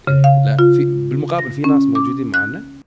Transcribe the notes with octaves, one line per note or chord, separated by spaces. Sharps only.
C#3
F5
F4
A#6
C#4
D6
F#6